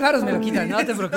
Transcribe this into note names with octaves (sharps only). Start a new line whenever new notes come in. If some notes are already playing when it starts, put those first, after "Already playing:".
C#4
B3
C4
A3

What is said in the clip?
varos me lo quitan, no te preocupes.